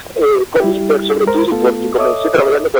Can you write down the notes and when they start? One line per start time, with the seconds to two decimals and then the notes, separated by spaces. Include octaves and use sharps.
0.60 G3 E4 G4
1.26 G#3 A#4 C5
1.52 A3 B3 F4 A4
1.98 A4 C#5 D#5 E5 D6 D#6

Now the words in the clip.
eh, com Inter, sobretudo porque comecei trabalhando com